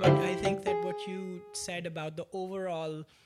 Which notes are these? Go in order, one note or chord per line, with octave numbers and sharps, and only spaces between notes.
G#2 D3 F3 E4 G4 C5
G3
G#4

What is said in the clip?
But I think that what you said about the overall